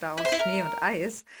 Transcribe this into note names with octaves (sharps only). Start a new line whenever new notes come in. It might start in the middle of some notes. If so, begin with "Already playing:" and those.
E4
C5
E4
A#4